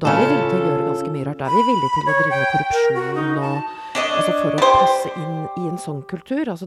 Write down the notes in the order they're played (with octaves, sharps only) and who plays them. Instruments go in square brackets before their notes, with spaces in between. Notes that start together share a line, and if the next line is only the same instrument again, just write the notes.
[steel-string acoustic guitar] C#3 F4 A4
[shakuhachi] B5
C#5
G5
A#4
F#4
D#4
A5
[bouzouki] D4 C#5 D#5
[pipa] G3 C5 [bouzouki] G4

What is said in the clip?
da er vi villige til å gjøre ganske mye rart. Da er vi villige til å drive med korrupsjon og Altså for å passe inn i en sånn kultur. Altså